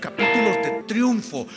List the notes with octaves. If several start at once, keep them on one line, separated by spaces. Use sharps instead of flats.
E4 A#4 F5 G5 A5 A#5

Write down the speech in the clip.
capítulos de triunfo.